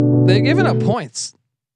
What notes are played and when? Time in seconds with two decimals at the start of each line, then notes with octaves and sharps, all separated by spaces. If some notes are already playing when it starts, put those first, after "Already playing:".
Already playing: B2 D3 A3 D4
0.13 B2
0.36 B2
0.58 A3